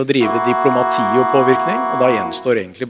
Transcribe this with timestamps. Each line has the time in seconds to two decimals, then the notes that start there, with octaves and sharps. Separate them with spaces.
0.20 A#3 E4 F#4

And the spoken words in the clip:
å drive diplomati og påvirkning, og da gjenstår egentlig